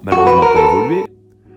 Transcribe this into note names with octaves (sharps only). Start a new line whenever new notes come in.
F#4
B4
A#4
A4